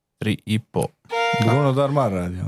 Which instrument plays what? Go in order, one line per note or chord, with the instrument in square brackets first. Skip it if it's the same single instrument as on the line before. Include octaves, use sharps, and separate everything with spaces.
[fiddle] A#4 F5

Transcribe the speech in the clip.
tri i po. Bruno Darmar radi.